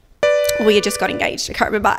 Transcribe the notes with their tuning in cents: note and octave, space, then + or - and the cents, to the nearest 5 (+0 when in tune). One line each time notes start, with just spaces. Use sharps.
B4 +0 D5 +0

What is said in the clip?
We had just got engaged, I can't remember.